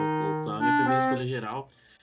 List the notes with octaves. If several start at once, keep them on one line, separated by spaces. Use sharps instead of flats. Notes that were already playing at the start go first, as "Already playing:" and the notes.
Already playing: D#3 D#4
D4
C4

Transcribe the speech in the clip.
O, Clown é a primeira escolha geral.